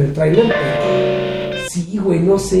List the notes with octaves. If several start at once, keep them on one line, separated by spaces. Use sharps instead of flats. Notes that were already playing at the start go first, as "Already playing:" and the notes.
A1 D5 A#5
E2 D5 F5 C6
C2 F#2 C#3 A3 D#4
C5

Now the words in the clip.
el tráiler, pero sí, güey, no sé.